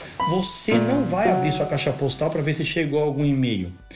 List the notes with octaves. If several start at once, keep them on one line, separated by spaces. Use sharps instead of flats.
B5
A#2
F#3